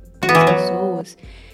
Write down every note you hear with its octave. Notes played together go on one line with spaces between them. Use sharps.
F#4
B3
E3
F#4
F#3